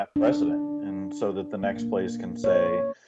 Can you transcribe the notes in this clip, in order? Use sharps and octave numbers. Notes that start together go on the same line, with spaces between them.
D4
A#3
C#5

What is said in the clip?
that precedent, and so that the next place can say